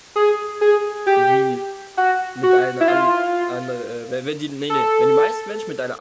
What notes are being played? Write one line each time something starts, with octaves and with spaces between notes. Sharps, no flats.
G#4
G#4
G4
F#4
F#4
E4
F4
A4